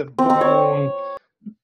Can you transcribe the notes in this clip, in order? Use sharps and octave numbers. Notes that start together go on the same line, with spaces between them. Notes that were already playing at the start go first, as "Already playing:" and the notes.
C4
C4
C#5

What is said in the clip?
a bone